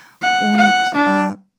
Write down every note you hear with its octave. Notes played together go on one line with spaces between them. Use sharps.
F#5
F#5
D4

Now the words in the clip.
Und äh,